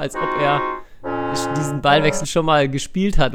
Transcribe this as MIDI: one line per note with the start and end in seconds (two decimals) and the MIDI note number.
0.13 0.75 56
0.13 0.75 60
0.13 0.75 63
0.13 0.75 65
0.13 0.75 66
1.03 1.76 41
1.03 1.76 46
1.03 1.76 61
1.87 2.23 42
1.87 2.23 49
1.87 2.23 54
1.87 2.23 55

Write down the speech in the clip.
als ob er diesen Ballwechsel schon mal gespielt hat.